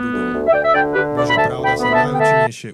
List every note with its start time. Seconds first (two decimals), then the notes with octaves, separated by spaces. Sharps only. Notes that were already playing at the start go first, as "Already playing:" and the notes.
Already playing: B3
0.10 D2
0.32 D2
0.47 E5
0.52 D2 D5 G5
0.64 E5
0.73 D3 D5 G5
0.94 D3 G4 B4
1.15 D2 A4 D5
1.28 B5
1.36 D2 E5 A5
1.57 D2
1.64 G5 B5
1.77 B3
1.83 B5
1.92 E5 A5
1.99 D3
2.15 G5
2.19 A3 E5 A5